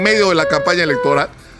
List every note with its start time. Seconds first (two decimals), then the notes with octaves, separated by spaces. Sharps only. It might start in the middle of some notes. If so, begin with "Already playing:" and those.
Already playing: C#5
0.40 C#5
0.87 C#5
0.90 B4